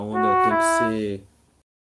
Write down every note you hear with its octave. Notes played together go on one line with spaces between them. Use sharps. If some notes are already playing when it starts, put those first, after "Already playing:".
F#4
E4